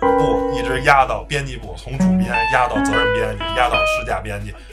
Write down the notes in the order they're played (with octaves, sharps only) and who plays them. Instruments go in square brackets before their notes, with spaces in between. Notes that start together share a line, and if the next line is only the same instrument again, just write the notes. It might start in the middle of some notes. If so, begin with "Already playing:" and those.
[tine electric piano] C#4 A#4 B4 G5 B5 C6
[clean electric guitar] F#3
A5
C#4
B4
E4
D#5